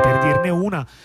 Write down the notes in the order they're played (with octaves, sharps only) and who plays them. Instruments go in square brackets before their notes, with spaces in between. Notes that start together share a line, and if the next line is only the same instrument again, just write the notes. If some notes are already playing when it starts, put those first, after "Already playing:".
Already playing: [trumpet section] C4 E4 G4 C5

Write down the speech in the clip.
per dirne una,